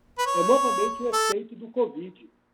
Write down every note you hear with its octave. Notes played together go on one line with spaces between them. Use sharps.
B4
C#5
A4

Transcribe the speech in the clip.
é novamente o efeito do Covid.